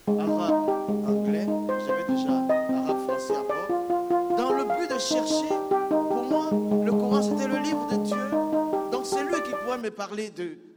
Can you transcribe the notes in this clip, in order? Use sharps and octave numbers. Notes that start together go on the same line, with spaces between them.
G#3
D#4
D#4
G4
G#3
G#3
G#3
D#4
C5
C5
C4
C4
D#5
C4
G4
C5
G#4
D5
F4
F4
F4
F4
G#4
F5
C5
D#4
D#4
G4
G4
D#4
G4
D#4
G#3
G#3
G#3
G#3
D4
D4
D4
G#3
D5
D#4
D#4
G4
G4
G4
D5
D5